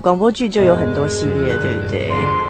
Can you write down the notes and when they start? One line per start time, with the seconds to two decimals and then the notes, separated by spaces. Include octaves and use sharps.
0.57 E1 G2 B2 G#3 G#4 D#5
1.48 G2 D#3 G3 D5 F#6
2.10 F2 D3 G#3 C6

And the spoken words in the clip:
广播剧就有很多系列，对不对？